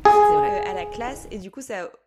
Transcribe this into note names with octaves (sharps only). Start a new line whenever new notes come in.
G#4